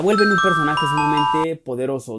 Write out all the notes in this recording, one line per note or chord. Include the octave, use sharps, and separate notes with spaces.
E6
G6
E6
D6
B5
A5
B5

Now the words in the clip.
vuelven un personaje sumamente poderoso.